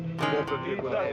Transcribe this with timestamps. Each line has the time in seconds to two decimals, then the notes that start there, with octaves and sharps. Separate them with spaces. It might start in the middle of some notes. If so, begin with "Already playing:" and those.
Already playing: E3
0.18 C3 D#3 G#3 C#4
0.47 C3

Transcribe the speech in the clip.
dobra I da, dijagonala.